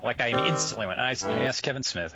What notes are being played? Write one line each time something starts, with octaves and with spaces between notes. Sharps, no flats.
D#3 G3 C4
G2 E3 A3